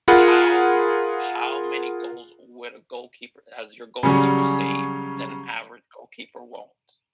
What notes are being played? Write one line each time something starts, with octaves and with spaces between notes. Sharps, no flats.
F4 G#4 A#4 F#5 B5
C#3 F#3 G3 C#4